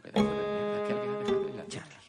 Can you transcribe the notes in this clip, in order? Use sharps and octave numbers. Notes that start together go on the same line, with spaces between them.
C#2 G#3 G#4 C#6
G4